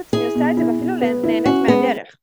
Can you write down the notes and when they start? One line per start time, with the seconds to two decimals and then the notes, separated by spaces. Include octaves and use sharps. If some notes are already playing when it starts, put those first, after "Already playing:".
0.13 E4 G#4
0.35 B2
0.57 E4
0.79 B2
1.01 B3
1.24 E4
1.46 C#4 F#4
1.67 G#3 B3